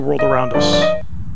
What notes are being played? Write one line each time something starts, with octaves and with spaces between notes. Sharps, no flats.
D#5
G2 D3 F3 D5
D5
D#5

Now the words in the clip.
world around us.